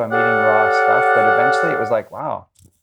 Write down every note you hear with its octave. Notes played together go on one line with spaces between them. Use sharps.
G4 A4 C#5 D5 F5 F#5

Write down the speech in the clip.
I'm eating raw stuff. But eventually it was like, wow,